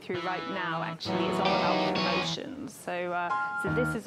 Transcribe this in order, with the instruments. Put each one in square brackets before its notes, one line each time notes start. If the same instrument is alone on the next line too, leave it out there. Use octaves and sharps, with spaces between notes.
[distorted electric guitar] E3
[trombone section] D#2 E3 F#3 [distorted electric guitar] A2 B3
[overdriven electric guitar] D#4 G4
[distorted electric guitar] E2 [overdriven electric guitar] B3 C#5
[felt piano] G#5 C6 [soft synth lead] F6
[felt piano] D#2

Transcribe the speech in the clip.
through right now actually is all about promotions. So, uh, so this is